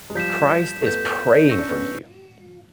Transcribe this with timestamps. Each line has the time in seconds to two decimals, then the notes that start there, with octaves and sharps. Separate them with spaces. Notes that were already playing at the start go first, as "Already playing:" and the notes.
0.10 G#3
0.15 F3 G3 G6 B6 E7
0.82 A3 B3 G6 B6 E7
1.49 C#4 C#6 E6 G6 A#6 C#7
1.59 D4
1.69 B3 C#4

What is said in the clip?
Christ is praying for you.